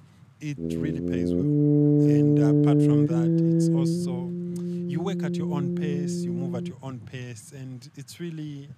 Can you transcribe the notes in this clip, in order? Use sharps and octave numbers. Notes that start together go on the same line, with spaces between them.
E2
F2
D3
E3
F3